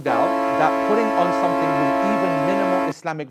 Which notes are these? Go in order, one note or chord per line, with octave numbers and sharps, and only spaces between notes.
C#4 E4 F4 A4